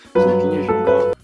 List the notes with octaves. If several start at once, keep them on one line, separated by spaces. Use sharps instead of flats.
G2 F#3 B4
A4
B4